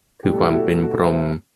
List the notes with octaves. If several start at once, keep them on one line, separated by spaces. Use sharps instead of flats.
B1 A2 G3 G4
A4
E4 G4
F#4 A4
F#4 A4
C5 E5